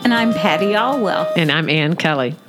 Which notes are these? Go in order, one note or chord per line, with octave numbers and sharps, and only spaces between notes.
D#5
D#5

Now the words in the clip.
And I'm Patty Alwell. And I'm Ann Kelly.